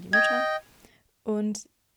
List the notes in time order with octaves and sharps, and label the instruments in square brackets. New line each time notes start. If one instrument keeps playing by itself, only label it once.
[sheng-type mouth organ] D#5 G5 [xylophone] G#6